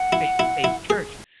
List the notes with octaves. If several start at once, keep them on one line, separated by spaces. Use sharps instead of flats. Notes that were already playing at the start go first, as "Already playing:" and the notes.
Already playing: F#5
E4
E4
E4
G#4